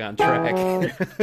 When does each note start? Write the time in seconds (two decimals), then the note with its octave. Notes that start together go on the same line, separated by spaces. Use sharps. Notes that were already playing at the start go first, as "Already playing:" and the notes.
0.20 E3 G#4 G5
0.50 F#3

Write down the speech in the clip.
on track.